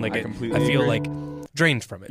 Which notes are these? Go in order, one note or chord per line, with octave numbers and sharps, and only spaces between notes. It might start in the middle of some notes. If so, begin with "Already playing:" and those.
Already playing: F#2 D#3 B4
D2 D3 B4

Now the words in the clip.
Like Mm-hmm. I it- completely I feel agree. like drained from it.